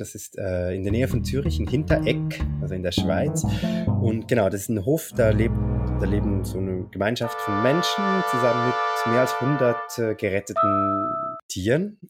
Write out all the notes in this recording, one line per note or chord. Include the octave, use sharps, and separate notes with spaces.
F#2
D#1 G3
D#2
F2
D#3
D2
F#2 G#3
D#3 E3
B1 G#2
F3 A3
G2 B2
B1 G#2
A4 B4 D5 F5 D6
E5 D#6 E6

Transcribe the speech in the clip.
Das ist äh, in der Nähe von Zürich, in Hintereck, also in der Schweiz. Und genau, das ist ein Hof, da lebt da leben so eine Gemeinschaft von Menschen zusammen mit mehr als 100 äh, geretteten Tieren.